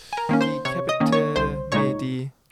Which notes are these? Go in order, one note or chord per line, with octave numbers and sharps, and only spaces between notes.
G#5
A#4 A#5
D#3 A#3 C#4
C5 C6
C3 C#5 C#6
D#5 D#6
D#3 A#3 C#4
C#5 C#6
C2 C5 C6
A#2 G#3 D#4 C#5 C#6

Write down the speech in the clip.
Die Capital, nee, die,